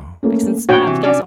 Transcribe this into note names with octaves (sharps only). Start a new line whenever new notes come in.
A3 A#3 C#4
A#1 A2 F#4 C#5 G5
C3 E3
C#4 D4 D5